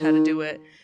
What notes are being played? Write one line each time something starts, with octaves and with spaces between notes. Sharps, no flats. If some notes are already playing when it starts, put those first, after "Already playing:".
Already playing: D#3